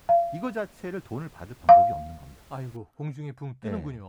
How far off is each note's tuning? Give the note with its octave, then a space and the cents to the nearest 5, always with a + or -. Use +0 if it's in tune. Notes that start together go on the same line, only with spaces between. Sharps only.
F5 -35
F5 -10